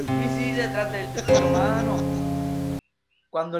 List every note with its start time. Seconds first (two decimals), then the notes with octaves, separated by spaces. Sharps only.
0.08 C3
1.28 F2 C#3 C5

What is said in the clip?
él. sí, sí, detrás del. Pero, mano, cuando